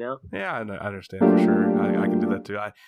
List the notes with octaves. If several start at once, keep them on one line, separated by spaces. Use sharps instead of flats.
F#3 A3 A#3 D4 F4 G4